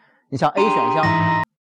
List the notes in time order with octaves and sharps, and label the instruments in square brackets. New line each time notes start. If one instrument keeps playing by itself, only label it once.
[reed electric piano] D4 [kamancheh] G4 G#4 [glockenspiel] A#5 C6 D#7
[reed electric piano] G#2 E3 [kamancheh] D#4 E4 [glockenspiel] A#6